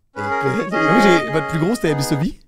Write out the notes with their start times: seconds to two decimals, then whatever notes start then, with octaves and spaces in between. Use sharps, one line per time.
0.15 C#4 G#4 B4
0.30 A#4
0.45 A#4
0.58 C#5
0.71 C#4 G#4 D#5
1.28 C#4 G#4
1.85 B3 D#4 G#4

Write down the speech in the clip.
épais, les gars. Moi, j'ai, votre plus gros, c'était Mr. V.